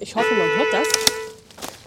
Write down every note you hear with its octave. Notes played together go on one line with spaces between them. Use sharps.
A4 B4